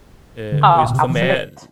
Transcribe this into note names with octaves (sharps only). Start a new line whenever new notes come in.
D3
B2
C3
E3
F3